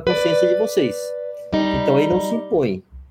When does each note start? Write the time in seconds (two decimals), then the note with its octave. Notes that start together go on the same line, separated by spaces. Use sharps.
0.07 B4 D5
1.53 G3 D#4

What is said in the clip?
consciência de vocês. Então, aí não se impõe